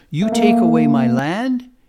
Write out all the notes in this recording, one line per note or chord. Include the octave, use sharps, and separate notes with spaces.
A3
A#3
A3